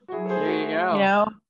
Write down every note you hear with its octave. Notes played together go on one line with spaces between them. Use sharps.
F#4
F#3 E4 G#4
A4
G#4 C5
A3
F#4 A4
A3